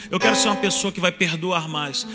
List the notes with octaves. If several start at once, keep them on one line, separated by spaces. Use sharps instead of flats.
C4 G#4 B4 C#5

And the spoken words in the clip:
Eu quero ser uma pessoa que vai perdoar mais.